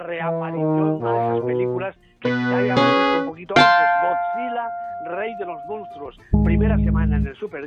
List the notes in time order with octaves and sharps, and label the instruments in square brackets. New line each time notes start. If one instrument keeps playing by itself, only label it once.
[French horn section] E3
D#3
A#2
B2
[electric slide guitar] B2 [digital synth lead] B4
[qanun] C#4 [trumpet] G#4
[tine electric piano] F5 [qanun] G5 A5 C6
[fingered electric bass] C2 G#2 D#3 G#3